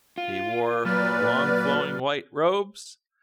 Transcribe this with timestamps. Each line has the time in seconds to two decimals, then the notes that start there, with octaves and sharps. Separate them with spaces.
0.18 F4
0.85 A#2 F#3 B4 D5 F6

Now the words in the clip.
he wore long flowing white robes,